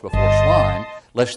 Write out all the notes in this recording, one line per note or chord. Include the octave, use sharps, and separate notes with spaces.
G1 D#5 A5 C6